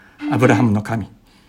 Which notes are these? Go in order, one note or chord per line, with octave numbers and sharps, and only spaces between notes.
D4
D4